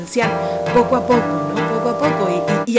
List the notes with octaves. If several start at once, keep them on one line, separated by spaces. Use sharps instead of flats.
F2 E3 G3 A#3
F2 E3 G3 A#3
G2 E3 G3 A#3 D4
G2 E3 G3 A#3 D4
E3 G3 A#3 D4 F4
E3 G3 A#3 D4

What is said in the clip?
decían poco a poco, ¿no? Poco a poco. Y,